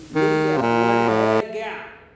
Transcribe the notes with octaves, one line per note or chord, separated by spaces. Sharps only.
D#3
C3
A#2
A2